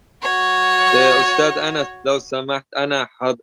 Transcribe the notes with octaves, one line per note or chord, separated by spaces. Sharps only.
F#4 C#5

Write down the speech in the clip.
إيه، أستاذ أنس لو سمحت أنا حض...